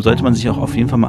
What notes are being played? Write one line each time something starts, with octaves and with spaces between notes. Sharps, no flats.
F2 C3 F3 F#3
F#1 B1 D3 C#4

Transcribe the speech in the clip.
sollte man sich auch auf jeden Fall mal